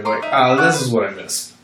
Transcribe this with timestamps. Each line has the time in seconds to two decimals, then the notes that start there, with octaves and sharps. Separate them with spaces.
0.05 A#5 C6 D6
0.22 D#4 E4
0.38 B4
0.57 C#5 F#5 A5 D6
0.73 B4 C5